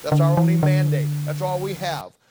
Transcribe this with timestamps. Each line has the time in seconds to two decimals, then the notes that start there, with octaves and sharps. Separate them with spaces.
0.12 D3
0.37 E3
0.63 D3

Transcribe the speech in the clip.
That's our only mandate. That's all we have.